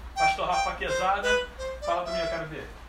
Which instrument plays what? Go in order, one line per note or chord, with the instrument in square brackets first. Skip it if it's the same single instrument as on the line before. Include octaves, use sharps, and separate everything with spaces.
[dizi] G5
G5
C5
B4
C5
D5
E5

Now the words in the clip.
pastor Rafa Quezada, fala para mim, eu quero ver.